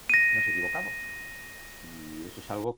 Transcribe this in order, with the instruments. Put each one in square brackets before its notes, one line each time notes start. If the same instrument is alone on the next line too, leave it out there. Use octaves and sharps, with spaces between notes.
[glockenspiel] A#6 D#7